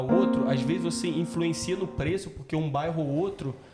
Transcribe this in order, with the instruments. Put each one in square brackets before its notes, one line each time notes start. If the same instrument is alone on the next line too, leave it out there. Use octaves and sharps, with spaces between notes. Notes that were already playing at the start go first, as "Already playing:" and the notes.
[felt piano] A#3 C4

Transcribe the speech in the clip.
ou outro, às vezes você influencia no preço, porque um bairro ou outro